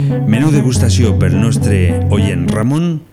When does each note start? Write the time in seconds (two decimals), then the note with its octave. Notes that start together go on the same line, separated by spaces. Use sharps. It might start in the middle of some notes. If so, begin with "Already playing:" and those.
Already playing: C#3
0.10 B3
0.32 C#3 A3
0.54 G#3
0.74 F#2 G#3
1.03 B3
1.18 C#3
1.33 A3
1.55 A3
1.60 F#2 B3
1.89 B3
2.04 C#3
2.17 A3
2.46 C#3 G#3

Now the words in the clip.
menú degustació pel nostre oient Ramon,